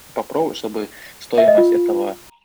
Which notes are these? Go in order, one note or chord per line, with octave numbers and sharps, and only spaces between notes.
E5
D#5
F4